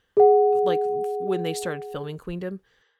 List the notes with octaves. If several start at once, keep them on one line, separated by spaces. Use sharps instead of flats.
G#4 F#5